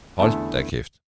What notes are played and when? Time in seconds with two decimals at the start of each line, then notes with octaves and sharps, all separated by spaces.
0.19 E2 D3 A3 E4 A5